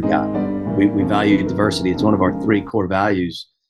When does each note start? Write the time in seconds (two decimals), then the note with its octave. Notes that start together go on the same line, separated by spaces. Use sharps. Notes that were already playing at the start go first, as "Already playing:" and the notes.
0.03 G#2 D#3 G#3 C4 D#5
0.34 G2 D3 G3 B3 D5
0.66 A2 E3 G3 A#3
0.99 C3 F3 A#3 C#4
1.29 C3 D#3 F#3 B4
1.46 A#4
1.61 E2 C#3 E3
1.94 F2 C3 F3 A#3 C#4
2.25 C#3 F3 G#3 A#4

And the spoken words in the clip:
guy. We, we value diversity. It's one of our three core values.